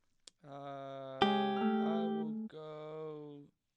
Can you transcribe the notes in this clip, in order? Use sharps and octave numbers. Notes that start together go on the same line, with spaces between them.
G#3 G4 G#5
A3 F6